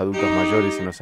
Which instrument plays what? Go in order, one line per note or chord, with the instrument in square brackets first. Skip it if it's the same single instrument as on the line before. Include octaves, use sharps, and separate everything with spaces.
[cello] D#4 [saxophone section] G4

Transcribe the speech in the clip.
adultos mayores se nos